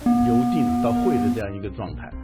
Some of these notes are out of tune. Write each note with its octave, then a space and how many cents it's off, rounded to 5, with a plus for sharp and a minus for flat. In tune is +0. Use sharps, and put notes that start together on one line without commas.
B3 -40